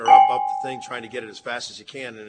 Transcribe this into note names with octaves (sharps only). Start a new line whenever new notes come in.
G5 G#5 C6